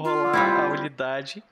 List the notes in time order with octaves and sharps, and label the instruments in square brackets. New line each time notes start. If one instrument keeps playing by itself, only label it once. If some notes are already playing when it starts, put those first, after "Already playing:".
[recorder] F4
[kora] G3 C4 E4